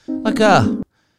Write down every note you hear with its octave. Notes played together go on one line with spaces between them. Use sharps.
C4 D#4
A#3 C#4
G#3 C4
G#3
G3 A#3